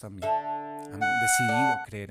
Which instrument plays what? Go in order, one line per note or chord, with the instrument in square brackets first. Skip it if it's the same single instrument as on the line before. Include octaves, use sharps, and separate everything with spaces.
[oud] D3 A4 E5
[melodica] F#5
[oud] A4 D5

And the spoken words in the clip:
también. Han decidido creer